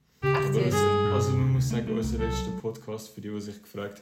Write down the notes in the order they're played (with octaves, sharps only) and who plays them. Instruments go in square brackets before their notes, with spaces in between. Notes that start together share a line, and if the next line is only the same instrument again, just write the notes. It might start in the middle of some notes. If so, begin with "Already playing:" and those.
[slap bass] C#3 [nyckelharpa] G4
[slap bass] C#3
E3
[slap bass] G2 [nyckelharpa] G#4
[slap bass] G#3
G2
C3
D2
D2
A3
A3
C2
[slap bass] F#3 [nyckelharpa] A4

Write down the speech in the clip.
Ach, Aber unser, also man muss sagen, unser letzter Podcast, für die, die sich gefragt